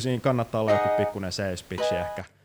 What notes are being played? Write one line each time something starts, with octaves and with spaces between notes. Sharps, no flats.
D#4 G#4 D#5 F#5
B4 D#5 G#5